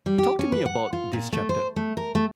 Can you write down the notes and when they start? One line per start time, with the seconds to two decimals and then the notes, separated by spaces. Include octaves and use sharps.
0.06 G3
0.18 G4
0.39 C#4
0.52 B4
0.65 F#5
0.93 F4
1.13 A#2
1.32 A3
1.49 C5
1.76 A3
1.97 A#4
2.15 A3